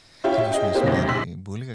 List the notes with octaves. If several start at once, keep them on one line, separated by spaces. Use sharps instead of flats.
C#4 E4 F4 G4 E5 G5
G#4 D#5 G5
A#3 C4 D#4 E4 G4 C5
D2 G#2 A#6
A#1 C6 E6 B6 F#7